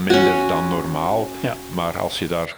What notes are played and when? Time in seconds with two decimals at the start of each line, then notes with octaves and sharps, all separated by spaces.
0.10 C#4 F#4